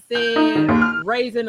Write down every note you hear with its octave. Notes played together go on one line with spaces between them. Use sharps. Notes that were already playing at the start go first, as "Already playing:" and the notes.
G6
D#4
D#3
D#2
F6